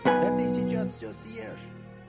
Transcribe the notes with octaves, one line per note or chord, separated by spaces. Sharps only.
B1 B3 B4 G#5